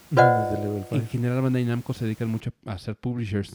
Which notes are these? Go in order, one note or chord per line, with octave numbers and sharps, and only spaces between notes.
F4 B4 C5 D5 D#5 F#5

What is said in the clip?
mm, es de level En 5. general, Bandai Namco se dedican mucho a hacer publishers.